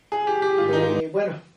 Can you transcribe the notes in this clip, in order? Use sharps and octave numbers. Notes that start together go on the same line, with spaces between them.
G#4
G4
G4
G#2 D#3 G#3 F4
D#4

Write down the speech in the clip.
Eh, bueno,